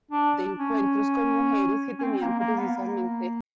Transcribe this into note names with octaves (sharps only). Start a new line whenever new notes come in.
D4
C#4
C#4
C4
A#3
A#3
B3
A#3